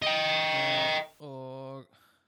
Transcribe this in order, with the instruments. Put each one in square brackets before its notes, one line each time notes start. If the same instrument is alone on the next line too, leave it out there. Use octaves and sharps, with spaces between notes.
[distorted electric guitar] D#5 G5